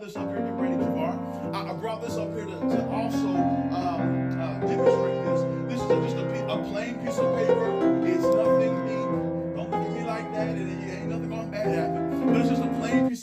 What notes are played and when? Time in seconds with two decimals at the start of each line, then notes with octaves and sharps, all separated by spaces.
0.15 G2 F3 C#4
0.37 A#3
0.58 C4
0.79 G2 F3 A#3
1.43 G2 E3
2.07 G2 E3
2.61 C4
2.71 F2 C3 F3 A#3
2.91 C#4
3.13 C#4
3.34 F2 C3 F3 F4
3.98 C2 C3 F3
4.61 C2 C3 F3 G4
4.78 C5
4.86 A#4
4.94 C5
5.26 C2 C3 E3 C5
5.79 G#4
5.90 C2 C3 E3 A#4
6.54 C2 C3 F3
7.07 C#5
7.17 C2 C3 F3 C5
7.33 C5
7.49 A#4
7.65 G4
7.81 C#2 C3 F3 E4
8.02 E4
8.23 C5
8.45 C#2 C3 F3 C5
9.09 F2 E3
9.72 F2 E3 G#4
10.36 E2 C3 E3
11.00 E2 C3 E3
11.64 E2 C#3 E3 G4
11.79 F4
11.96 E4
12.12 C#4
12.22 C4
12.28 E2 C#3 E3 A#3
12.91 C3 F3 C4